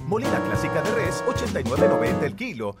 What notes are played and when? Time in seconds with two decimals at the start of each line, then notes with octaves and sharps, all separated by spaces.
0.24 B1 E3 D4 E4 A#4 C#5
1.77 E3 F3 A#3 D#4 G#4 A4 C#5 D#5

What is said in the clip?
Molida clásica de res, 89.90 el kilo.